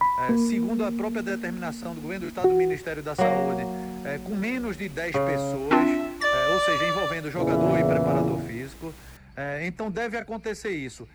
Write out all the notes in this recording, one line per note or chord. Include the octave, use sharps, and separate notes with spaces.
B5
A#3
F#4
F#3 A#3
C#3
C4 D4 F4 E5
D5 A6
E2 A#2 C#3 E3